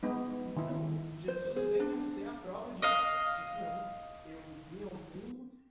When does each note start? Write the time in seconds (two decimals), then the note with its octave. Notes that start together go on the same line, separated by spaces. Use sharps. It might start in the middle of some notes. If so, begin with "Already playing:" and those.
0.03 G#3 B3 D#4
0.57 D#3 E4
1.28 C5
1.56 G#4
1.80 D4
2.82 D#5 F5